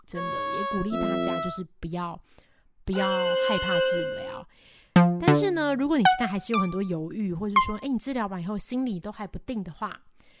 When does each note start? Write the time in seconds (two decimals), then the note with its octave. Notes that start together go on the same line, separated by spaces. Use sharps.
0.16 C#5
0.92 F2 E5
2.96 C5 F#6
4.96 F3
5.28 D3
6.05 F#5
6.54 D6
7.56 C6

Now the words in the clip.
真的也鼓励大家就是不要不要害怕治疗。但是呢，如果你现在还是有很多犹豫，或者说，哎，你治疗完以后心里都还不定的话，